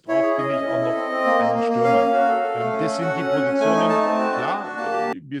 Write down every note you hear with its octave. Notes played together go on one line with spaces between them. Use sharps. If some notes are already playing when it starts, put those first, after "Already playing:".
E4 C#5
G#4
C#4 D#5
C#4
E4
A4
C4
C4
A#3
A#3
A#3
A#3
C#4 F5
C#4
F#4
A4
A4
A3
C#4
A4
F#4 F#5
C#4
C#4
C#4
A3 G#5
D#4
A3 A5
C4
F#4
D4
D4
F#4
A#3 A5
G4